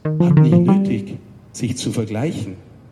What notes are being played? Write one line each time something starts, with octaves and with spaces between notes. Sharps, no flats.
D#3
F3
D3
D#3
F3
G3